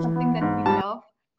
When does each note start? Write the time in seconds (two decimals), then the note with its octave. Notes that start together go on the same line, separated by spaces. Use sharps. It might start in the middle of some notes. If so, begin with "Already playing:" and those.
Already playing: E3
0.16 B3
0.41 G#2
0.66 G3 A5